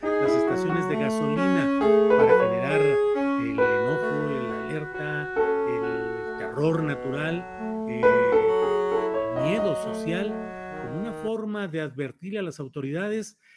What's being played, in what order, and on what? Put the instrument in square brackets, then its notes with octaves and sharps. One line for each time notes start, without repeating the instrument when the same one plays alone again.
[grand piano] D#4 [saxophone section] G#4
[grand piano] E4
[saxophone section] F#3 [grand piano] F#4
[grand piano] F#4
[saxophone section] A3
C#4
[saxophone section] A3 [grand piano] G#4
[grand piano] B4
A4
[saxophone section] F#3 [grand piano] B4
[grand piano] C#5
[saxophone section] G#4
C#4
[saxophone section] F#4 [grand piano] B4
[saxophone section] A3
F#4
F#4
[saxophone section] C#4 [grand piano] A4
[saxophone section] F#4
A3
B2
F#3
A3
[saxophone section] F#3 [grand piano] B4
[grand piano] A4
[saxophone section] F#3
[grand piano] G#4
[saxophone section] E4 [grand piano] A4
[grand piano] C#5
[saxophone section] F#3 [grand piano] D#5
[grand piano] D#5
[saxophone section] A3
F#3
D#3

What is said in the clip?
las estaciones de gasolina, para generar el enojo, el alerta, el, terror natural, eh, el miedo social, como una forma de advertir a las autoridades